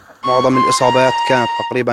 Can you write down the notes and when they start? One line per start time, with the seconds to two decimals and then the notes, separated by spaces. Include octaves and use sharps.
0.24 C#6
0.53 C6
0.81 A#5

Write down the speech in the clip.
معظم الإصابات كانت تقريبا